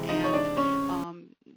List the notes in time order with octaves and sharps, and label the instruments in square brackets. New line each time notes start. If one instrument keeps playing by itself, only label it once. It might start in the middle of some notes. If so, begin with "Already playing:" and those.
Already playing: [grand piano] C3 E3 G#3
D#4 D#5
C#5
D4 D5
C#4 C#5